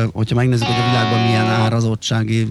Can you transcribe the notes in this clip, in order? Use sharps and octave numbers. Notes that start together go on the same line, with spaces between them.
C#4 F#4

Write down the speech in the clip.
hogyha megnézzük, hogy a világban milyen árazottsági